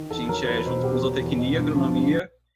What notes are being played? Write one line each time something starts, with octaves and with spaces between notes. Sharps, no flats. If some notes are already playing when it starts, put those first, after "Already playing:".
Already playing: D#3
E2 A4
F#3 A#4
E2 B4
B2 C5
E2 G4
F#3
E2
B2
G2
F3
G2